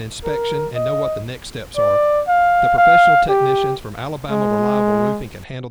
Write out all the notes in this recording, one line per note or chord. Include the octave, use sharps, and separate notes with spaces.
A#4
D#5
D5
F5
F5
G4
G#3